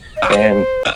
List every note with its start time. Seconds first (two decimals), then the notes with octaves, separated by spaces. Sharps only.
0.17 D#5
0.24 C#5
0.30 C5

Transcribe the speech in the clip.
Um,